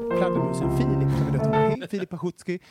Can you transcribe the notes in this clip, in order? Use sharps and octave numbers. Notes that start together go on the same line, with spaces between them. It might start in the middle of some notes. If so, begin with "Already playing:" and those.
Already playing: A#3
F3 C5
C3
C#2
C#3
D2
A3
A4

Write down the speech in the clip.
fladdermusen Filip, som vi döpte honom. Hej Filip Pachutski.